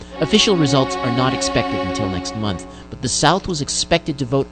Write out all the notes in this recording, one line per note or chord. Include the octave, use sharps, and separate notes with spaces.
C#4 F#4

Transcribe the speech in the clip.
Official results are not expected until next month, but the South was expected to vote